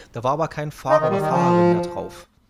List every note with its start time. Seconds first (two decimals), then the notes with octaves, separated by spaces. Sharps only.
0.90 D#4
1.00 D#3
1.10 G3
1.19 D#3
1.29 F3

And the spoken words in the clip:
Da war aber kein Fahrer oder Fahrerin mehr drauf.